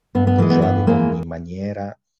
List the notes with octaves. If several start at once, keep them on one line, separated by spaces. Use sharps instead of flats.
G2 B3
B3
E3 G#3 A#3
B3
G2 B3
E3 G#3 A#3